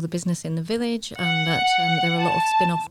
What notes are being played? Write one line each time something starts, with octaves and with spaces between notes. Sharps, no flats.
F#5
A5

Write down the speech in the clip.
the business in the village and that um, there are a lot of spin off